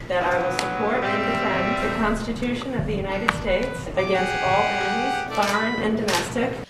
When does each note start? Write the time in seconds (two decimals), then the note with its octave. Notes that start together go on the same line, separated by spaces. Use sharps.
0.20 D2 F#3 B3
1.02 G3 C4 E5
3.07 D4
3.46 B4
3.97 D6
4.14 G4 G#4 F#5
5.30 A3 D5
5.53 B5